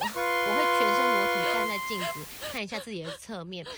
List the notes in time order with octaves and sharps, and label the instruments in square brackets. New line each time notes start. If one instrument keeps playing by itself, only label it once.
[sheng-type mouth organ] F4 B4 C#6 [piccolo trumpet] C6